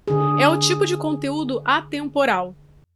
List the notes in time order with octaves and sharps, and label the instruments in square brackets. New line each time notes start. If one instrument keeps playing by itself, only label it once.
[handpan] D3 G#4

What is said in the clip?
É o tipo de conteúdo atemporal.